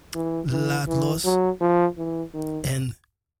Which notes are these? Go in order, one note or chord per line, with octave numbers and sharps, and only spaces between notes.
E3
E3
E3
F#3
F3
E3
D#3